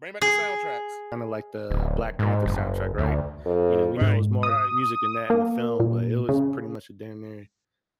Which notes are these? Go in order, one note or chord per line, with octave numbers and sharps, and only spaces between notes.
G#4
D1
G#2
F#1
D2
F2
G#2
D#6
A#3
A#2
C#3